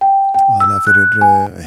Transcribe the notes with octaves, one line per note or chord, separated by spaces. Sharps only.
G5
G5
E6
F#6
G#5